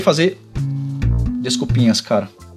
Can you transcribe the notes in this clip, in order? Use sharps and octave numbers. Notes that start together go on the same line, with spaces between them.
C#3
A#1
B3
A#2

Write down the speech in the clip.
fazer. Desculpinhas, cara.